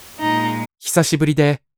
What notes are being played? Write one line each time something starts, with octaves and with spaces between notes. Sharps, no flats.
A#2 G#3 D#4